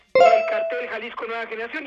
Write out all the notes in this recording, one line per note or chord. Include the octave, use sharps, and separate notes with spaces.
C5
F5
E5